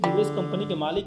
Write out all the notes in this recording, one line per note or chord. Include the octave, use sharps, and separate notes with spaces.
D3 G3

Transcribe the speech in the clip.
निवेश कंपनी के मालिक